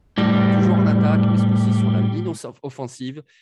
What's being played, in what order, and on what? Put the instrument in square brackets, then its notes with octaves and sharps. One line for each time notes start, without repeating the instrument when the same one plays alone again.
[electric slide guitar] A2 G3